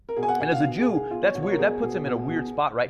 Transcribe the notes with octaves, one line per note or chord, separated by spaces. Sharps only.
A#4
B2 G#4
G#5
F#5
B2 F#5
F5
B2
G#4
B2
G#4
B2 F4
C#5
B2
C#5
A#4
B2 G#4
B2
B2
B2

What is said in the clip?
And as a Jew, that's weird. That puts him in a weird spot, right?